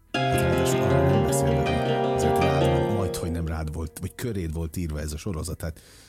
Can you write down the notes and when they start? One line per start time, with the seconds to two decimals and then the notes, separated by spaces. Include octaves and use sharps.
0.14 C3 F5 G#5
0.34 F3 G#3
0.53 C3
0.72 F3 G#3
0.90 C#3
1.09 G3 A#3
1.29 C#3
1.47 G3 A#3
1.66 C3 D#5 G5
1.85 G3 A#3
2.04 C3
2.23 G3 A#3
2.41 C#3 D#5 G5
2.61 F3 A#3